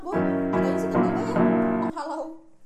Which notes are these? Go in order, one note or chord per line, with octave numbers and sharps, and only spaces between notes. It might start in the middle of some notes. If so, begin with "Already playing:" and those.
F#2 D#3 F#3 C#4 E4
F#2 D#3 F#3 C#4 E4
A#1 A#2 F#3 A#3 E4
A#1 A#2 F#3 A#3 E4